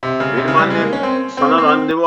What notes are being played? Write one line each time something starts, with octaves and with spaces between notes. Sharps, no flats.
C3
C#3
C3
C#3
G3
G#3
A#3
C#4
C4
C4
A#3
C4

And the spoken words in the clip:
benim annem sana randevu